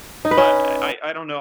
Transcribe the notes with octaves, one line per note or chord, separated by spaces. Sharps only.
D#4
B4
C#4